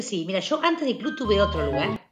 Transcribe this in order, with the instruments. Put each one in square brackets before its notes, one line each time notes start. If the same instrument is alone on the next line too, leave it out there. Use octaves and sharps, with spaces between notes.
[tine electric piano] D#6 G6
[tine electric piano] D#2 [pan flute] C6
[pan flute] E5
[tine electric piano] D3 G#5
[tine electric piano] A2 A3 C#6 [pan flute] G4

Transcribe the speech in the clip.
sí. Mira, yo antes del club tuve otro lugar.